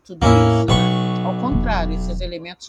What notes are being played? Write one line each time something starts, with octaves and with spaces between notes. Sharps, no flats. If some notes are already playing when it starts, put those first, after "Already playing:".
E2 A2 A#3 C#4 E4
B1 B2 F4 B4 C#6
E1 F#3